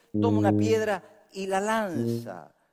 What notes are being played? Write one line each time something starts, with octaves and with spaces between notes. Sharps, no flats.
G#2
A#2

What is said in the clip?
toma una piedra y la lanza.